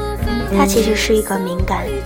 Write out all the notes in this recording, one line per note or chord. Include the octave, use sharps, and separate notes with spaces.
A#2
A#3
C#3
G3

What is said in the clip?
他其实是一个敏感、